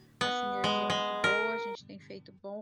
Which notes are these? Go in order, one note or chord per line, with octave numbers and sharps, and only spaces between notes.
B3
G#3
G#3
A#4